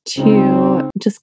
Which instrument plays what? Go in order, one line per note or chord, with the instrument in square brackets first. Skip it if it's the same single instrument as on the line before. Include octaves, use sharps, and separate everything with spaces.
[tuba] C#2 [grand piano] C#3 D#4 [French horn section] C4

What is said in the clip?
to just